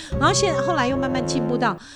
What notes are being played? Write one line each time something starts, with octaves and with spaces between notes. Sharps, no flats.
C3 G3 C#5
F2 D#3